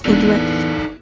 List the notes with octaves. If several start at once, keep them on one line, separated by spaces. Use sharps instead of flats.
E1 D#4 A4 D5
E2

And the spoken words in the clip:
tudo, né?